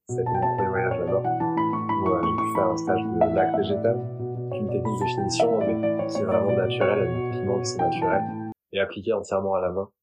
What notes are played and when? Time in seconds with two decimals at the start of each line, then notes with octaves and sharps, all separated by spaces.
0.09 B2
0.26 B2 A5
0.34 G5
0.42 B2 A5
0.58 B2 A5
0.75 B2 G5
0.91 B2 C#5
1.08 B2 D5
1.24 E3 F#5
1.40 E3 A5
1.56 A2 B5
1.73 A2 C#6
1.89 E3 B5
2.06 E3 C#6
2.23 A2 C#6
2.38 A2 C#6
2.55 E3 B5
2.72 E3
2.87 A2 F#5
3.05 A2
3.21 E3 E5
3.38 E3 F#5
3.54 A2 E5
3.69 A2 D5
3.86 B2
4.03 B2
4.19 B2
4.35 B2
4.51 B2 C#5
4.68 B2 D5
4.85 B2 B5
5.01 B2 A5
5.17 E3 G5
5.33 E3
5.40 E5
5.51 A2
5.61 D5
5.67 A2
5.83 E3 D5
5.99 E3 C#5
6.15 A2 C#5
6.31 A2 D5
6.48 B2 D5
6.65 B2
6.81 B2 C#5
6.97 B2
7.14 B2
7.31 B2
7.46 B2
7.64 B2
7.79 E3 G5
7.95 E3
8.02 A5
8.13 A2 G5
8.28 A2